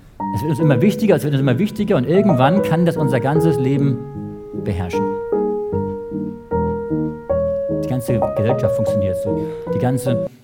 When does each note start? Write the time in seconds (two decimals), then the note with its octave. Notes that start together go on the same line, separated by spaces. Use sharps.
0.20 G2 A#5
0.59 D#3 A#3 D#4 B4
0.99 G2
1.39 E3 G#3 C#4
1.78 C#2
2.14 B2 A#3 E5
2.29 D#5
2.43 C#5
2.56 G#2 B4
2.96 G3 B3 D#4 A#4
3.35 E2 G#4
3.74 B2 G3 A#3 C#4
4.15 G#1
4.53 G#2 D#3 G3
4.93 G2 A#4
5.32 G3 A#3 D#4 G#4
5.72 G1 A#4
6.11 G2 D#3 A#3
6.51 E1 A#4
6.90 D#2 D#3 A#3 D#4
7.29 E1 C#5
7.69 D#2 D#3 G#3 D#4
8.08 C#2 C#5
8.22 D#5
8.36 C#5
8.48 B2 G#3 D#5
8.64 C#5
8.87 G#1 C#5
9.26 G#2 E3 G#3 D#4 A#4
9.66 A#1 B4
10.06 E3 G3 C#5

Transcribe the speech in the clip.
es wird uns immer wichtiger, es wird uns immer wichtiger und irgendwann kann das unser ganzes Leben beherrschen. Die ganze Gesellschaft funktioniert so. Die ganze,